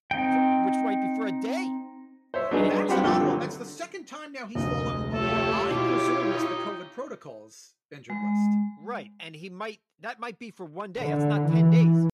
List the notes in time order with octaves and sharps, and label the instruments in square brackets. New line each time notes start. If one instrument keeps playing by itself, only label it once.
[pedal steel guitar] C4 D#4 G5
[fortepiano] C5 C#5 E5
F#3 B3 D4 D#4 G#4 B4
C4 F4 G4 C5 F#5 B5
A#1 D3 C4 F4 G4 A4
D3 F#3
[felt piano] F1 D2 [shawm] D#5
[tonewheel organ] A3 [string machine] F4 G4 C#5 [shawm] A4
[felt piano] B2 [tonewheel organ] E4 [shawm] D6
[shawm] D#4
[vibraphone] G#3
[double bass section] D3
E3